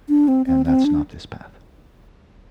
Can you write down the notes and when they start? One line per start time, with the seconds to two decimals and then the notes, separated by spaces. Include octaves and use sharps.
0.09 D4
0.28 C4
0.46 C4
0.66 C4
0.85 D4